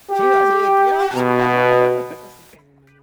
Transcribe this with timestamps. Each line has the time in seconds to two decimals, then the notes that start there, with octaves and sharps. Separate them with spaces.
0.10 G4
1.15 B2